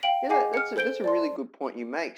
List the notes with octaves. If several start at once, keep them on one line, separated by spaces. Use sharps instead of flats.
F5 G5 D7 F#7
G#4 D#5 F#5 G#5 D6 C7
F6 C#7
A4 C5 G6 D7 G7
D5 A5 C6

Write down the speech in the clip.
you know, that's a, that's a really good point you make.